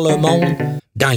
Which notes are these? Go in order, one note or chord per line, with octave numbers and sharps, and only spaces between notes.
D3 F#3
C#3 F3
C#3 F3
B2 D3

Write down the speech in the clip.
le monde, dans